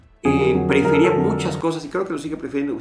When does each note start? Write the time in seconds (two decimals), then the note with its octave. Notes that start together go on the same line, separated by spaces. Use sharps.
0.25 F2 D3 F#3 G#4
0.40 A#4
0.54 F2 D3 F#3
0.69 A#4
0.84 F2 D3 F#3 A#4
0.93 A4
1.04 A4
1.14 F2 D3 F#3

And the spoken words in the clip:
eh, prefería muchas cosas y creo que lo sigue prefiriendo.